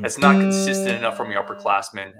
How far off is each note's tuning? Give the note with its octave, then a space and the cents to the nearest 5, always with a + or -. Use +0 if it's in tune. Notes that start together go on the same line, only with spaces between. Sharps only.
G3 -20
G3 +45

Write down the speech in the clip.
that's not consistent enough from your upperclassmen.